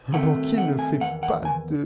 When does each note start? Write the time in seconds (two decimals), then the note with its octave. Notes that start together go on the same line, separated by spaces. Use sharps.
0.14 D#3 A3 C4 F#5
0.58 F#5
0.79 G#5
1.01 E2 D#3 F#5
1.23 F#5
1.45 G#5